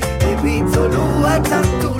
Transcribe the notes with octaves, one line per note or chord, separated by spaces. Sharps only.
E1
D3
F#3
D2
E1
D3
B1
F#3
B3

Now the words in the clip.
he visto luz hasta tu